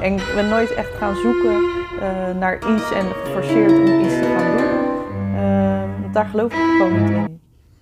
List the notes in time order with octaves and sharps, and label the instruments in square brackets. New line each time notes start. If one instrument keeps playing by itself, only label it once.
[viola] B4
F4
[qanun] A#3
D#5
C#5
C#3
E4
A#5
A5
B2
B3
D4
C4
[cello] G2
E4
G#2